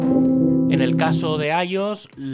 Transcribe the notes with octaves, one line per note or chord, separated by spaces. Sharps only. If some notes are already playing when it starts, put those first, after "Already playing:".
Already playing: E3 C4
C4
E3
E3
E3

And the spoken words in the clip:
En el caso de iOS